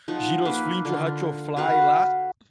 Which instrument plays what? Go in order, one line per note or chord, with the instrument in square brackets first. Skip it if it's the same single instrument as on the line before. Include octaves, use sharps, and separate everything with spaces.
[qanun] F3 D#4 F#5 C#6
A#3 B4
D3 F4
F#4 B4 F5 F#5